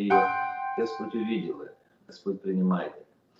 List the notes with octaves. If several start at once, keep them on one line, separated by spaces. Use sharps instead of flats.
F#5 G5 C6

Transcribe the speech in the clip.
ее. Господь увидел это, Господь принимает это.